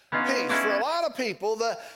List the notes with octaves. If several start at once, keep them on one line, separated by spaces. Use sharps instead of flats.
B3 C#4 D#4 F4
C#4 E4 F#4 G#4 A4 D5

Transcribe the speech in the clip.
peace? For a lot of people, the